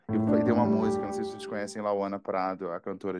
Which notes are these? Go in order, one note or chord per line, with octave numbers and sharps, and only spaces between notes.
A2
D4
A2
G3
G4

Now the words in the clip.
E, vou, e tem uma música, não sei se vocês conhecem Lauana Prado, a cantora